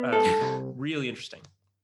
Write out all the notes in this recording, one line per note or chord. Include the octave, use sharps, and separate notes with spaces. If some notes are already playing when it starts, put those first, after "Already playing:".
Already playing: B3
A4
C2